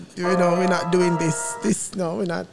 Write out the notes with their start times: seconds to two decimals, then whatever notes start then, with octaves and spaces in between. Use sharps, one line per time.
0.23 F3 E4 D5 D#5
0.56 E5
1.00 A#4 E5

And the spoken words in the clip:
you know, we're not doing this. This, no, we're not.